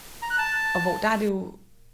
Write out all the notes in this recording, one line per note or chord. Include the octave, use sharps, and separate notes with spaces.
A#5
F#6
A5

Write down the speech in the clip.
og hvor der er det jo,